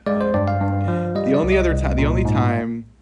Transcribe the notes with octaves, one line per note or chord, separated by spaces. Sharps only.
G#3 D5
C5
G2 D5
F5
G2
F3
G3 D#5
D5
C2
D#5
C2
A#2
G#2